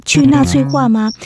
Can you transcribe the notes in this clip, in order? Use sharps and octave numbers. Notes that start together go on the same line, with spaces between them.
D#3
B2
C3
F2
C#3